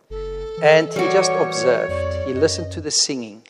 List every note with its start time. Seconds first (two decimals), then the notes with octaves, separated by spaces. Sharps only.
0.10 F#1 A4
0.57 E3
0.96 E3 G3 F#4 C#5
1.88 F2 D5
2.34 F#2 D#5